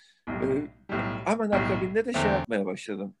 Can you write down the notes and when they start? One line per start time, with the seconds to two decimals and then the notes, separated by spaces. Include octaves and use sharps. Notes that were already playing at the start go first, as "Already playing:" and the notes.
0.27 B1 A2 G3
0.89 B1 A2 G3
1.52 B1 A2 G3
2.14 E2 D3 A3 C4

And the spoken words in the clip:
E, hemen akabinde de şey yapmaya başladım.